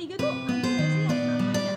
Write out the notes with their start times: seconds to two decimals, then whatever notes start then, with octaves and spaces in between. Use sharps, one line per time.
0.19 C3 B4
0.49 B3
0.63 C5
0.78 D#3
1.09 B3 D5
1.39 G3
1.54 D5